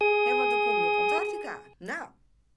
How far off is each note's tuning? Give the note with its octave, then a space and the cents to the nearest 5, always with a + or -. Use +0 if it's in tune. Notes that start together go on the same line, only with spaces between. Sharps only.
G#4 +0 D#6 +20